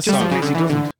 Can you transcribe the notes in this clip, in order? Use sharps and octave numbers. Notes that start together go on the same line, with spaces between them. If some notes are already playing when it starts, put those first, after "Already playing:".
G3
F3
C#3
D3
E3
D3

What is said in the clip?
Just song, in case he doesn't.